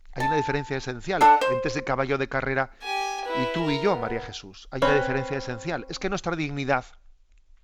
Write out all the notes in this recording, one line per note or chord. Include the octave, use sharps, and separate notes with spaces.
A5
D4 A4 F#5
C5
G4 G#5
E4 B4
A#4
B3
C4 C#4 B4 C#5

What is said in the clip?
Hay una diferencia esencial entre ese caballo de carrera y tú y yo, María Jesús. Hay una diferencia esencial. Es que nuestra dignidad,